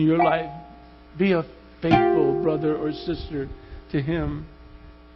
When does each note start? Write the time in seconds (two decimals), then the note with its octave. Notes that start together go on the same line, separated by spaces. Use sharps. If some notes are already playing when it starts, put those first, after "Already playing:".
0.19 F5 G#5
1.91 F4 G4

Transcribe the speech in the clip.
your life. Be a faithful brother or sister to him.